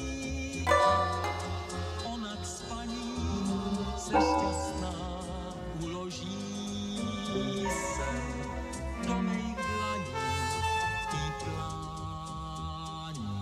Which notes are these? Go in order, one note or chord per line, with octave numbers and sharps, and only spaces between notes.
B3 B4 D5
G#4
E2
G3
G#3
D#4 B4 C#5 G5 A#5 B5
A#3 D5
C3 C4 G4
F3 E4 C#5 A#5 A6
B3
E4
F#3 A#3 D5
C5
A4
A5
G#4